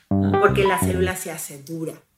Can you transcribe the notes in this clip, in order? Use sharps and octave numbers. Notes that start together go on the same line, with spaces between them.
G2
G4
C2
B5
F#2
F2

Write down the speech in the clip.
ah. porque la célula se hace dura.